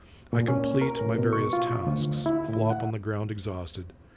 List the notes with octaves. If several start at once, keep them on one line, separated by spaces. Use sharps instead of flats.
A#2
C#4
A#4
A2
B2
C#6
F4
D2
E4
A2
F#5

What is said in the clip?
I complete my various tasks, flop on the ground exhausted,